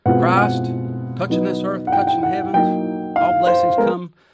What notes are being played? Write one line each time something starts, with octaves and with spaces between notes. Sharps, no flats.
B2 G#3 C4 F4 F#5
F#5
F#3 B3 D#4
F#5
G5
G5
F#5
F#3 A#3 D#4 G5
F5
C5
G#3 B3 A#4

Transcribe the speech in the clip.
Christ touching this earth, touching the heavens. All blessings come